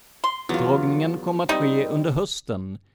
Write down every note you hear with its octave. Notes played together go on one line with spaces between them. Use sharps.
C6
E2 F#3 F4
G3 C4 D#4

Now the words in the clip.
Dragningen kommer att ske under hösten